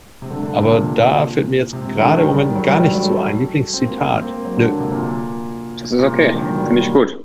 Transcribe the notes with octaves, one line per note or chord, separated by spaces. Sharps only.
C3
D3
D3
C3
A#2
C3
C3
D3
D#3
G3
D#3
F#3
G3
G3
F#3
A3
C4
A#3
A#3
C4
A#3
F#3
D3
A#3
C3
A#2
A#2
C3
D3
D#3
F#3
G3
A#3